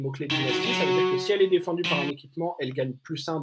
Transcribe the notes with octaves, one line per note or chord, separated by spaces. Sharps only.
D#3
F#3
F#3
F3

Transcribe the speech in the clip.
mots-clés de Dynasty. Ça veut dire que si elle est défendue par un équipement, elle gagne plus 1